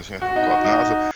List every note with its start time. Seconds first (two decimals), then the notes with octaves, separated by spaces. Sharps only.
0.22 F#4
0.36 D#4
0.51 F#4
0.65 D#4